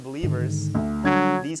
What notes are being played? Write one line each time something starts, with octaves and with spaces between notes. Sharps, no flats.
G#2 D3 D#3
D2
D3 F#3 G3 D4 G#6